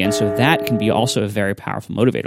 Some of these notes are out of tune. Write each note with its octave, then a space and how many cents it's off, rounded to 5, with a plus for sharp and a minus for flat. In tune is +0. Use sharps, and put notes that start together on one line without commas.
D#4 -45 G#4 -5 E5 +0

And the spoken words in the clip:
And so that can be also a very powerful motivator.